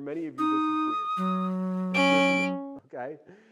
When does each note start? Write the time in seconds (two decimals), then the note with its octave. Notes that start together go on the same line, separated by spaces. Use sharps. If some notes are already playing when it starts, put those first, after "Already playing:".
0.38 D#4 D#6
1.17 F#3
1.94 C#4 D7